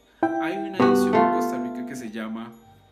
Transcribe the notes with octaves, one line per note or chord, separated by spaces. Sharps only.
E4 G5
G2 B3 F#4
A3 F4